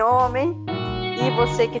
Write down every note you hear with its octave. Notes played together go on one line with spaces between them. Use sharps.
G#2
A#2 G3 E4 F#4
D3 G3 D#4 G#4